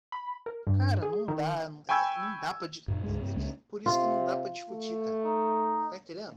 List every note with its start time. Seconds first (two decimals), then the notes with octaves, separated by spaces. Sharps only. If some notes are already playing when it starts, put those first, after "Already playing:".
0.12 B5
0.46 A#4
0.67 G2
1.02 G#4
1.28 D#3
1.89 G5 G#5 B5 C#6 E6 G#6
2.88 F#2 A#2
3.03 C#2 G2 G#3
3.20 G2 C3
3.36 C#2 G#3 A#3 C#4
3.86 C3 F4
4.69 A3
5.25 D#4